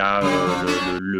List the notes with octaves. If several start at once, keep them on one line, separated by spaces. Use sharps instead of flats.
C#3 G3 A#3
F3
A#3 C#4 D4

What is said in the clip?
a